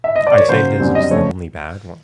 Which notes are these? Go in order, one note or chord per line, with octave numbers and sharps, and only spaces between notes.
E5
D#5
D5
C#5
C#3 F#3 A#3 C5
F#2 D3 G3 C4
D#5
C#3 F3 A3 C#5